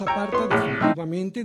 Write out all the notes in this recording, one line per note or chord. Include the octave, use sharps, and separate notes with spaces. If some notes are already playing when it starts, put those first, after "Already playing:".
C#5 G5 A#5 E6
B3 C6
A#1 A2
A3 C4 D#4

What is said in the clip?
aparta definitivamente